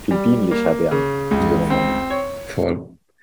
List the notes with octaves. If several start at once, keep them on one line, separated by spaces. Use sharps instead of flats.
G3
A#3
C#3
C#2
C4
C#5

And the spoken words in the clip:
viel dienlicher wären. Ja, voll. voll.